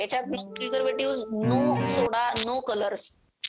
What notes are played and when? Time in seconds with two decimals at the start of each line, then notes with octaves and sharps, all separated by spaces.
0.23 G3
0.49 A4
1.43 B2 F#4
1.77 G3 C#4 A#4